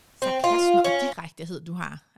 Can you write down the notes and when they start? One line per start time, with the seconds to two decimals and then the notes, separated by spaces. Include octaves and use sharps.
0.22 C4
0.44 F4
0.84 C#4